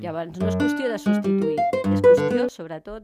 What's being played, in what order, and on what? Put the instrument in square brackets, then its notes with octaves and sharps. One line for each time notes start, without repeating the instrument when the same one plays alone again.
[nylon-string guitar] F#2
D4
G#3
G3
A#4
F5
C5
G2
B4
D3
B3